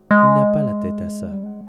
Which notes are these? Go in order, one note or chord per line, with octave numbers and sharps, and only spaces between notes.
G#3
G3
G#3